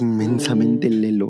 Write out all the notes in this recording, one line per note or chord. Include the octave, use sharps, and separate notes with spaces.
D#3
C3
D3